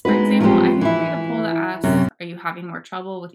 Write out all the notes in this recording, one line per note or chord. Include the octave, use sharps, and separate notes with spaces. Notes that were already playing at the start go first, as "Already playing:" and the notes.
G#3 D#4 F#4 B4
F3 F#3 G#3 C4 G4 C5
E3 E4
F#2 C3